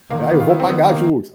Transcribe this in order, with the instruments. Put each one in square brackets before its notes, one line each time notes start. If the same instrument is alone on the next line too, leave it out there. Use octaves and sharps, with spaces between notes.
[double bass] D#3 [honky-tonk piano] A#3
[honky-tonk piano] B3
F4
E4
C4
[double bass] D#3 [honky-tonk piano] B3
[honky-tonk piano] A#3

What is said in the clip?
Ah, eu vou pagar juros.